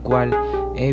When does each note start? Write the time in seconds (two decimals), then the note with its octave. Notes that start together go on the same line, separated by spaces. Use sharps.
0.11 G#4
0.32 G#4
0.53 G4